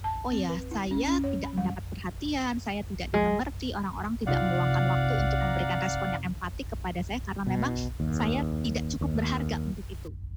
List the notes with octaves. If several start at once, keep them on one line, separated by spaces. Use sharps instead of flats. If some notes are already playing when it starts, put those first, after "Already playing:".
A5
C4
B4
E4
C#4
C#4
C#5
B5
G3
G#3
C3 D#4 F4 D5 F5 F#5
A#5 D6 A#6
B2
D#2
D#2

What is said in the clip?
oh ya saya tidak mendapat perhatian saya tidak dimengerti orang-orang tidak meluangkan waktu untuk memberikan respon yang empatik kepada saya karena memang saya tidak cukup berharga untuk itu